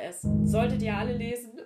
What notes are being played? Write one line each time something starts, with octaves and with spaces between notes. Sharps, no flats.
B1 F2 A2 D#3 G#3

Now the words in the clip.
essen. Solltet ihr alle lesen